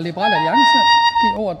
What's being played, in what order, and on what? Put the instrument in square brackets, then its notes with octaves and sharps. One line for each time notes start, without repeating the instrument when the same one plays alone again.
[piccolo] G#5
A#5
A#5
A#5